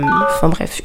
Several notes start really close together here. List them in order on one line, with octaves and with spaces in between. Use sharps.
A5 F#6 D6 D#6 C#5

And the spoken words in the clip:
enfin bref,